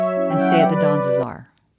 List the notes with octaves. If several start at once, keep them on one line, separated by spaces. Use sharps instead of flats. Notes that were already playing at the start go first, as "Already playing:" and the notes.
Already playing: F#3 C#5 E5
C#4 E4
G5
F#5
E5
F#3 B4 D5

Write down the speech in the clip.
and stay at the Don Cesar.